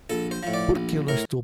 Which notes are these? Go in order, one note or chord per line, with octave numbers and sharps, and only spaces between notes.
A#1 A4
C5
A2 F3
D5
A#1
A2 A#4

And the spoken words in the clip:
Por que eu não estou?